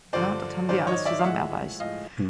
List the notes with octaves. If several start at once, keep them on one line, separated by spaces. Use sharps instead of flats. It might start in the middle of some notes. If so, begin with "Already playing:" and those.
G2 D3 F3 C5 D5
G#2 D#3 F#3 C5 D5
C#5 D#5
D5 E5
F5
A2 F3 G#3 E5 F#5
A2 F3 G#3 D#5 F5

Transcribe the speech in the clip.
ne, das haben wir alles zusammen erreicht.